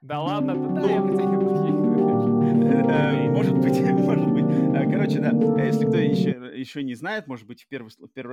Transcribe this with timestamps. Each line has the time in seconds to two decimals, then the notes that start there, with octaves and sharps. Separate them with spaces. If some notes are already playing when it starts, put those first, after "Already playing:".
0.12 D3
0.26 D4
0.40 C4
0.54 F#4
0.69 F#3
0.84 G4
0.98 G3
1.12 F#4
1.27 G3
1.40 F#4
1.55 D#3
1.69 D4
1.84 A#3
1.98 G4
2.13 A#2
2.27 A#3
2.41 D3
2.55 A#3
2.69 C4
2.84 A#4
2.98 D3
3.12 D4
3.27 C3
3.41 F#3
3.55 C4
3.70 G4
3.84 F#3
3.98 D4
4.13 D#3
4.27 A#3
4.41 D#3
4.56 C4
4.70 D3
4.84 A3
4.98 D3
5.13 D4
5.27 A#3
5.41 A4
5.56 D3
5.70 A3
5.84 C3
5.99 G3
6.13 F#3